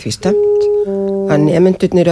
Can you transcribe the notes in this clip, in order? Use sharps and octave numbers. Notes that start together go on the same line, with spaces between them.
G#4
G3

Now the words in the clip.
því stemt að nefndurnir